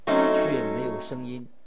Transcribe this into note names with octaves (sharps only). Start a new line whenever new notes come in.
F#3 A3 C4 C#4 D#4